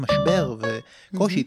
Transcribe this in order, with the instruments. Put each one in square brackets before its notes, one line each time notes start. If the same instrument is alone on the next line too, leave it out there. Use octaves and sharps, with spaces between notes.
[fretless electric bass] D2 D3 G3 [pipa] D5
[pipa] D5
C#5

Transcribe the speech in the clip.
משבר וקושי